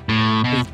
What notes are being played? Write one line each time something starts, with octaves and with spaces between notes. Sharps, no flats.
A2
B2